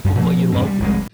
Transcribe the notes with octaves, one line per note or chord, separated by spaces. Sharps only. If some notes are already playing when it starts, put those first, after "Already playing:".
F#2
A#2 F3 A3 A#3
E2 G2 C3 C4
G3
F1 C2 G#3